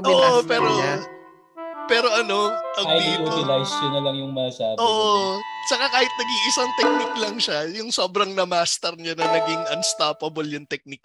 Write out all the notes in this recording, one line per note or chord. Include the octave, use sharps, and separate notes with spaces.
D#3 E3
F#4 C5 B5 C6
E4
D4
E4
F4
F4
E5
C5
F5
A4
A3
G3
D4
A5 B5
D4 B4 A#5
A4 E5